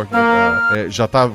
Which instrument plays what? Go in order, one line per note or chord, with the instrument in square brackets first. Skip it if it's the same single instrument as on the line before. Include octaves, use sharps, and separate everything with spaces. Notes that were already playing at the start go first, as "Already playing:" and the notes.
[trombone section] A#3 [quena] F6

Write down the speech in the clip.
a- a- é, já tá.